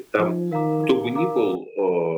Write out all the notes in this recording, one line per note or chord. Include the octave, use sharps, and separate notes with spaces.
F3 D#4
D#3 A#4 F5 A#5 D6
D#4
A#4 F5 A#5 D6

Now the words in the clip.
Там кто бы ни был,